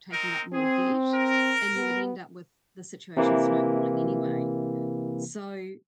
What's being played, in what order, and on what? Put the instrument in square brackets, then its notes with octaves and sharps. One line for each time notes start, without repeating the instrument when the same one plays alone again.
[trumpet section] C4 D#4 A#4
[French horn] C4 [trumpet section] G#4
[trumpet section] A#4
[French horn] B3
[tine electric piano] C3 E3 A#3